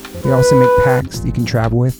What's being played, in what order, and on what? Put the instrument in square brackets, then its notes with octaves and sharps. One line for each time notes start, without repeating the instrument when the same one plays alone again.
[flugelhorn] B4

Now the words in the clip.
They also make packs you can travel with.